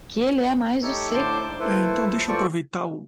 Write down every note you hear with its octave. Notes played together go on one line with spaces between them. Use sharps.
A3 D#4 G4 A4 C#5
A2 D3 C5 A5 C6 D6
G#2
A3 A#3 E4 A4 B4 C5
D#2 F3 A5
E3 F4 A4 C5 D5 C#6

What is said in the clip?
que ele é mais o seco. É, então deixa eu aproveitar